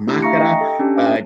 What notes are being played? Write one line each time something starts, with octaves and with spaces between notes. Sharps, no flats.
A3 D4 E4 G4
E5 F5 A#5 C#6 A#6 C#7
D#5 G5
A4
C#4 D4 G4
B4 D#5 D6